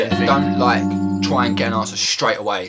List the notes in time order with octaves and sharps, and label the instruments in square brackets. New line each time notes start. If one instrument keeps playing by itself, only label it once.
[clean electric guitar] G2 F#3 F4 [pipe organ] D4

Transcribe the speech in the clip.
Yeah, and think don't like try and get an answer straight away.